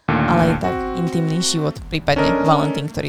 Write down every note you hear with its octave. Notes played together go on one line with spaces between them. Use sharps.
D#2 A#2 D3 A3
C4 F#4
C#4 D4 A4 A#4 D#5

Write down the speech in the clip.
ale aj tak intimný život, prípadne Valentín, ktorý